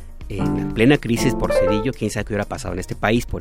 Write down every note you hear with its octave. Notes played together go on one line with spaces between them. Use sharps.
D3 G3
A2 F3 A3
D5
C5
A4